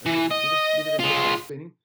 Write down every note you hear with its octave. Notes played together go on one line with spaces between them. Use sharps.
E3
D#5
G#3 F4